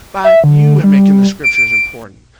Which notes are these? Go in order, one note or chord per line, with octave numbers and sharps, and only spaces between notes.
E5
D3
G3
D7